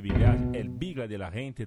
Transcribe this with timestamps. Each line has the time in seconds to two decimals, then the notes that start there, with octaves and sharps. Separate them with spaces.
0.09 E2
0.15 B2
0.21 A#2
0.26 B2